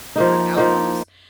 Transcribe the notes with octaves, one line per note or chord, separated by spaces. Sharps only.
F3 A#3 D#4
F3 A#3 D#4